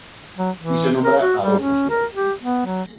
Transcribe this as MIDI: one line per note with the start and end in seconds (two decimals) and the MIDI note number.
0.37 0.50 54
0.59 0.89 52
1.03 1.15 70
1.20 1.35 66
1.41 1.58 55
1.59 1.88 61
1.90 2.05 70
2.14 2.32 67
2.42 2.63 59
2.65 2.82 54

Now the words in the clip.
Y se nombra Adolfo Suárez,